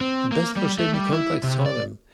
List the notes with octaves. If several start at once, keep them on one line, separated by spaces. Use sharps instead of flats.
C4
A#3
G3
A3
G3
E4
C3
D5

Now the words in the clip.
bezpośredni kontakt z chorym.